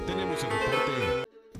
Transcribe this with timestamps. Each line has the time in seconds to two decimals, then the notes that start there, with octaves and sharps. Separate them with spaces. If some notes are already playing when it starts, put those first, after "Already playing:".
Already playing: G#4 A#4
0.08 F#2
0.30 E3
0.51 A3
0.60 C5
0.72 C3 A4 B4
0.93 C3
1.01 A4 B4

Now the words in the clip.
Tenemos el reporte.